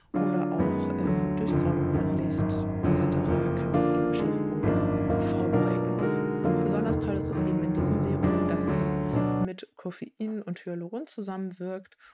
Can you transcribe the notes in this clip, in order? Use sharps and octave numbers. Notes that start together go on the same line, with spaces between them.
D3 F#3 D4 F4
F#2 D#3 G#3 B3
D2 D3 F#3
F#1 F2 D3
G#1 F#2 D#3
G#1 F#2 D#3
F#1 F2 D3 F#3
F#1 F2 F3 A#3
D3 F3 A#3 D4 F4
D3 G#3 D#4
G#1 F#2 F3 A#3 D4
G#1 F#2 D#3 A#3 F4
B2 F#3 D4 F4 A#4
D3 G#3 D#4 F#4 A#4
F2 D3 F#3 A#3 F4
F1 D#2 D#3
D#2 D#3 F#3
F#1 F2 D3 F#3
F#2 F3 G#3 D4
D2 D3 F#3
B2 F#3 D4